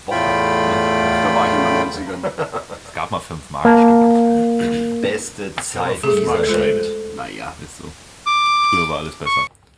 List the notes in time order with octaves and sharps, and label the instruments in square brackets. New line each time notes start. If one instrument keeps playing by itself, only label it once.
[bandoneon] E2 A2 A3 F4 G5 B5
[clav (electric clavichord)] A#3 A5
[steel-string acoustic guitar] A3 [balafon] G#4
[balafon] G#3 F4 C5
[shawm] D6
C#6